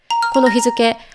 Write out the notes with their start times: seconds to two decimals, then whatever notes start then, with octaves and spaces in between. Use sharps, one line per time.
0.11 A#5
0.22 F6
0.34 A#5
0.46 A#6
0.58 A#5